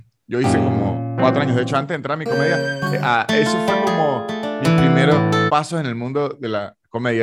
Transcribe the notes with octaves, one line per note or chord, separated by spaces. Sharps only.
F#2 A#2 D#3 C#4 G4
E3 F#3 C4
C#3 A#3 G6
D3 G3 F#4 F#5 C#6
A3
F4
G3
G#4
A3
D4
E3
F#5
A2
A4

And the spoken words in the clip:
Yo hice como cuatro años, de hecho, antes de entrar a mi comedia, eh, ah, eso fue como mis primeros pasos en el mundo de la comedia.